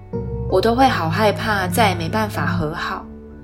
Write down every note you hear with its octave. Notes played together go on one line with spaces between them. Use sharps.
C2 A#2 F#3 A#4
C5
G#2 E3
D#5
G#2 F3
G#2 F3 E5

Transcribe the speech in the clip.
我都会好害怕，再也没办法和好，